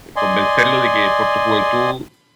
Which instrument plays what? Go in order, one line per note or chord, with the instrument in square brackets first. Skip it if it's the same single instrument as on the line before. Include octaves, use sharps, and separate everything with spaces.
[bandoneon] D5 D#5 G#5 C6